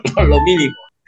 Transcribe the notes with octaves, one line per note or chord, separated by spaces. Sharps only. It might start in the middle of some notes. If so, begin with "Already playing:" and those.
C#2
A5
F#6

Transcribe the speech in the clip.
lo mínimo.